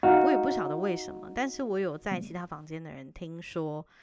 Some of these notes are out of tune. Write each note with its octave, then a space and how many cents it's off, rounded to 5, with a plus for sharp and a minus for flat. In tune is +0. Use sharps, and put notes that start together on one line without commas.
D#4 +0 F#4 -15 F5 +0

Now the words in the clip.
我也不晓得为什么，但是我有在其他房间的人听说，